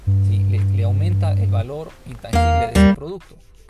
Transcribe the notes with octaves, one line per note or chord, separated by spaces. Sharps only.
G2
E2 A#3 F5
D#2 G3 A#3